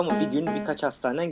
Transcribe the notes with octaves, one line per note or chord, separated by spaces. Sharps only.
G#3
G#3